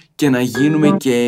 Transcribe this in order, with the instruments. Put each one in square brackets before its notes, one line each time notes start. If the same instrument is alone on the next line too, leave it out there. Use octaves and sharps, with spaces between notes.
[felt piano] G3 G4 G#6
[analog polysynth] G3 [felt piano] A3 E4 D5